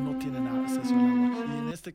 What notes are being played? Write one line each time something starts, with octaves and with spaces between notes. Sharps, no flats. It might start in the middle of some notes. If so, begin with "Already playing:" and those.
Already playing: C4
C4
B3
A#3